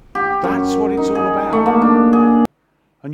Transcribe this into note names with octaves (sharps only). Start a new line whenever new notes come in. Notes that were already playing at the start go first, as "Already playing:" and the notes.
G4
F#2
D#4
G#4
A3
A#3
D4
G#4